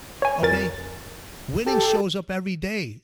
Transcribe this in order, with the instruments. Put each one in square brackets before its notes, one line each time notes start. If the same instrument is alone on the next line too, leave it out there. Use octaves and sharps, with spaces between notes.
[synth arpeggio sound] C#5 G#5
F2 A#4 A6
[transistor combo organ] G4 A4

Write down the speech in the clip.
Okay, winning shows up every day.